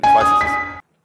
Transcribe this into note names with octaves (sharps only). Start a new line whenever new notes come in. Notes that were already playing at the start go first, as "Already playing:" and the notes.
G#5
D#6
B6